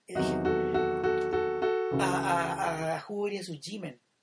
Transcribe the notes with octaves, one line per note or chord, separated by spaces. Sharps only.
E2 C3 D#3 F#3 D#4 F#4
F#4 A4
F#4 A4
F#4 A4
F#4 A4
F#4 A4
C#2 C#3 E3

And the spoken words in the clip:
Y dije, a, a, a Hoover y a su Jimen.